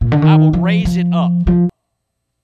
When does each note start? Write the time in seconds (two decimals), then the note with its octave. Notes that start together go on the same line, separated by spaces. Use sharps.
0.01 A#2
0.12 D3
0.22 D#3
0.53 F3
0.85 F3
1.47 F3